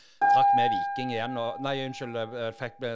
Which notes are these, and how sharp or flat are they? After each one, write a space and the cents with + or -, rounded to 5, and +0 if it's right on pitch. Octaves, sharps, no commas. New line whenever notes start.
G5 +40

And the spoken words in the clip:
trakk vi Viking igjen. Og, nei, unnskyld, fikk